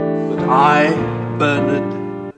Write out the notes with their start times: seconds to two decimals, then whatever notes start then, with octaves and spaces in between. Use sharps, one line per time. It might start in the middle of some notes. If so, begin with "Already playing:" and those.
Already playing: E3 A3 D4 G4
0.37 D3 F3 A3
0.97 A#2 F3 A#3 F4
1.56 G3 D4 F4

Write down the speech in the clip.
But I, Bernard